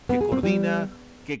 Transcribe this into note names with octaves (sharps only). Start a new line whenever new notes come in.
B3
G#4
C4
G3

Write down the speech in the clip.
que coordina que